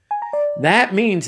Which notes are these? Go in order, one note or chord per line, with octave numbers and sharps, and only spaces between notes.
G#5
A#5
D5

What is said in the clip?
That means